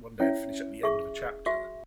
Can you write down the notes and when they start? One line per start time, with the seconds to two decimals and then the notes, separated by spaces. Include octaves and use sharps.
0.20 C#4 E4 C#5 E5
0.83 G#4 E5 C#6
1.46 F#4 E5 C#6